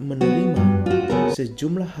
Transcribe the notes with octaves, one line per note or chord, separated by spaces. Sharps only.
B3 F#4
G2
F4 F#4
C#3 B3 A4 A#4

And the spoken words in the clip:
menerima sejumlah